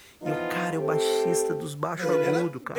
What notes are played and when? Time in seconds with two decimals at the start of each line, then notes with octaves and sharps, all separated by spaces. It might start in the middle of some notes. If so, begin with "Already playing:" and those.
0.23 E3 F3 B3 D#4 F4
0.77 A3 C4 E4 G4 A4
2.02 A3 F4 G#4 B4